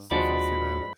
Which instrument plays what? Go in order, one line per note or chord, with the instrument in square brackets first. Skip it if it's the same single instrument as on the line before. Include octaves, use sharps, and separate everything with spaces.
[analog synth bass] D#2 [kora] F3 G#3 [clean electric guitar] D4 F#4 D5 [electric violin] B5